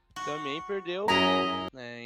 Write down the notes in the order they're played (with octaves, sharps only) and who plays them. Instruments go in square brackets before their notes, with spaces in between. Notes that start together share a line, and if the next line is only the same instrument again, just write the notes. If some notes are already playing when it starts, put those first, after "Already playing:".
[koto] F#4
[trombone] F#2 [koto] E4 G#4 D#5 [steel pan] A#5